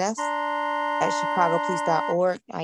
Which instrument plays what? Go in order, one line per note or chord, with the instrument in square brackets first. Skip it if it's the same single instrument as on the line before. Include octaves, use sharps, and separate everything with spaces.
[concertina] D4 A#5 C6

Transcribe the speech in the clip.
S at chicagopolice.org. I